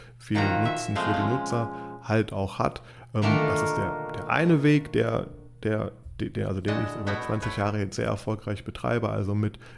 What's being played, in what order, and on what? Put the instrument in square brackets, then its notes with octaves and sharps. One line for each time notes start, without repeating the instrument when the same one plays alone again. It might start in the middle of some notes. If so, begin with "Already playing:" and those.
[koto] A#2 D#3 F3 F#4 A#5
E5
F3 G#3 A3 C4
G#3 C#4
[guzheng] D3 D#3 A3 A#3 F4 A#4
[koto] A2 D3 G#3 F#4 D#5 A5
B2 A3 B3 E4 F#4 E5
A3 B4 C#5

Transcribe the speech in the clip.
viel Nutzen für die Nutzer halt auch hat. Ähm, das ist der, der eine Weg, der, der, der, also den ich über 20 Jahre jetzt sehr erfolgreich betreibe, also mit